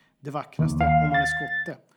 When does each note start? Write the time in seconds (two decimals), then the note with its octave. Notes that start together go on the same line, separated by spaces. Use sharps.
0.59 D#2
0.81 F5
1.14 A6